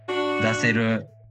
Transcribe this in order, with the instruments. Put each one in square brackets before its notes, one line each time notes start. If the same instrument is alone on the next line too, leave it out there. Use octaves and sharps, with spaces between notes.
[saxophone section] D4 F#4